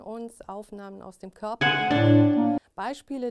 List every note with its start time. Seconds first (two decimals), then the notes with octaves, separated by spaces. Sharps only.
1.61 C5 F#5 G#5
1.91 A2 D4
2.36 A#3